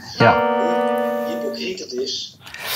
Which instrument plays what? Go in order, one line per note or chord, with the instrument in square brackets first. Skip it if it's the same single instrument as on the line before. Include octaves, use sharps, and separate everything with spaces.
[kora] A#3 [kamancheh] B3 [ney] D5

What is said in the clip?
Ja. Hoe hypocriet het is.